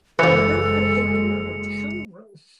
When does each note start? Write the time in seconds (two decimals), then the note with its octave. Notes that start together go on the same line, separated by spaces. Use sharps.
0.19 F#1 E3 F3 G#3 A4 C#7 F7